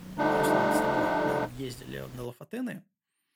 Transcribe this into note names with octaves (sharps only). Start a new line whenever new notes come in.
D3 F3 G3 A3 D4 D#4